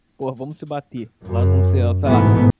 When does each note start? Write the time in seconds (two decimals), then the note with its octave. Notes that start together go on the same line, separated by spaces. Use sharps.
1.25 F#2
2.07 A1 G#2 B2 E3 A3 B3